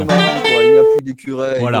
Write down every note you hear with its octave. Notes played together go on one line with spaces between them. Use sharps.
F3
G4
A3
B3
A4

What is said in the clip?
C'est marrant quoi, il n'y a plus d'écureuils, voilà.